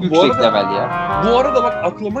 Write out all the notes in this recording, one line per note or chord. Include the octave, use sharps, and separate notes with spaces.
E5
E5
A#3
B2
F3
G3
D#5
F#5